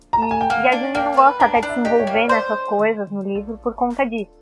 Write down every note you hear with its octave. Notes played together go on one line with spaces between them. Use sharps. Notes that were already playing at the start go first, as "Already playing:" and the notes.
A#5
A5
G#5
G5
A#3 F#5
D4
A#3 G5
B4
D4 A#5
A5
D4
E5
G4 D#5
C#5
A#3
C#5
C5 D5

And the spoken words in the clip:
E, e a Juni não gosta até de se envolver nessas coisas no livro por conta disso.